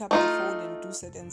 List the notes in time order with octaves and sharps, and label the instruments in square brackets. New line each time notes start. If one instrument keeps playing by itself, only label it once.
[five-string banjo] A3 D#4 F4